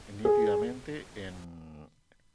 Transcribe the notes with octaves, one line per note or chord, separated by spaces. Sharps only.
G#4